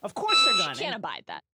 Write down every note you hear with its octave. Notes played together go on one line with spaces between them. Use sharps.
E6